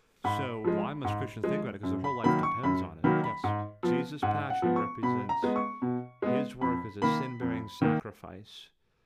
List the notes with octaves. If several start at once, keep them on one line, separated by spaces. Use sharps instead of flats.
G#2 B5
F3 G#3
G#2
F3 G#3
F#2
B5
D#3 F#3 A#3 B5
C#6
F#2 B5
D#3 F#3 A#3 B5
B5
G#2
F3 B3
G#2 F#5
F#5
F3 B3
C#6
B2 B5
A#5
G#3 B3
C#6
B2
G#3 B3
F2 B5
D#3 A#3 B5
F2
D#3 A#3